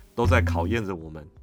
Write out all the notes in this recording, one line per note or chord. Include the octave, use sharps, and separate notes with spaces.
F2 B3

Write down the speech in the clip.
都在考验着我们？